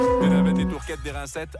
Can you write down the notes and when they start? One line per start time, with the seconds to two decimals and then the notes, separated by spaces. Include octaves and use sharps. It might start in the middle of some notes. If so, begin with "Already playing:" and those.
Already playing: C4 B4
0.21 F#3